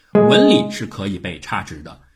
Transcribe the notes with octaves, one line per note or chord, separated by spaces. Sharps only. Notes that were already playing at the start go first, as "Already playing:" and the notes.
G#3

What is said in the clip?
纹理是可以被差值的。